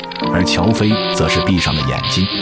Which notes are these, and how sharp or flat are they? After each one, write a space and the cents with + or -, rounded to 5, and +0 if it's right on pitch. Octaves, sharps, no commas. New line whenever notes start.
A#3 -35 D4 +0
F3 +25 F#4 +10 D5 +0